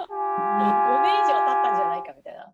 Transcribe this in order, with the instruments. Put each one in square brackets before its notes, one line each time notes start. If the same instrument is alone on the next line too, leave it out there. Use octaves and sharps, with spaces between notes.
[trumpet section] F4 G4 G#5